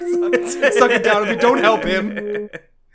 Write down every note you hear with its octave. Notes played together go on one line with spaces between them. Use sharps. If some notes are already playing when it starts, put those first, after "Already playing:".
Already playing: F4
A#4
G#4
A#4
G#4
A#4
G#4
A#4
F4
D#4
C#4
G#3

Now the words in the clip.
suck, suck it down. Don't help him.